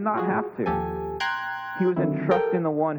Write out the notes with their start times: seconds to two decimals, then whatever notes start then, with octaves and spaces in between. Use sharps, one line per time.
0.16 F4 F#4 G#4
0.66 D#2 F3 G4 A4 G#5
1.20 G5 A#5 C6 F#6 G#6
1.96 D3 D#3 F#3 C4 E4
2.30 G4 A4 A#4 G5